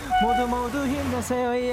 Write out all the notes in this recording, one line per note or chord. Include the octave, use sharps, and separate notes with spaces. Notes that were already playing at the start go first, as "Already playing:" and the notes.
F#5
F#5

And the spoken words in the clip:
모두 모두 힘내세요.